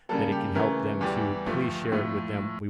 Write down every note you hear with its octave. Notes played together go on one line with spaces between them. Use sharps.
C#3 G3 A#3 A4
G4
C#3 E3 A3 A#4
E2 E3 G3 G4
G2 D3 F3 A3
A2 F3 A3